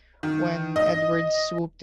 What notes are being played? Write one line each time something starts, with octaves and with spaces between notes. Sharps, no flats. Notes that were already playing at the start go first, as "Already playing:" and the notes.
D#3
D#5